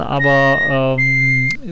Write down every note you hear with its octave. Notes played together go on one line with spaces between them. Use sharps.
A#6
C7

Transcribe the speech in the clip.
Aber ähm,